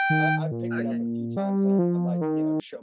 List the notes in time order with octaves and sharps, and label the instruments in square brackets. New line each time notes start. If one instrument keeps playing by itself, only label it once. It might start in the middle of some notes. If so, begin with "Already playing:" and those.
Already playing: [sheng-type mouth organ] G5
[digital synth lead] D#3
A#2
G3
F3
D#3